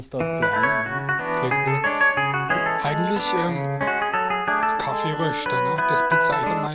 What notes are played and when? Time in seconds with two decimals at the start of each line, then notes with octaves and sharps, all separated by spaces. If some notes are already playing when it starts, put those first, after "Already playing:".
0.20 E3
0.42 B4
0.53 A3 E4
0.63 C#5
0.86 C#3 F#4
1.09 F#4
1.19 E3 B3 D4
1.51 C#3 G#4
1.67 A4
1.84 G#3 D4 C#5
2.01 C#5
2.17 C#3 G#4
2.34 F#4
2.50 E3 G#3 C#4 G#4
2.66 A4
2.83 G#3
3.16 B3 D4
3.49 C#3
3.81 G#3 C#4
3.87 F#4
4.02 G#4
4.14 F#3 A4
4.30 G#4
4.48 A3 D4 G#4
4.63 A4
4.80 G#3
5.13 D4
5.46 F#3 B4
5.78 B3 E4 B4
6.11 E3 B4
6.33 A4
6.43 G#3 D4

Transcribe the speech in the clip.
ich dort gelernt. Ne? Okay, cool. Eigentlich ähm, Kaffeeröster, ne? Das bezeichnet man